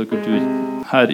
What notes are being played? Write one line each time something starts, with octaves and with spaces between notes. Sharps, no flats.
G#3
C3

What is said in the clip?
og kultur her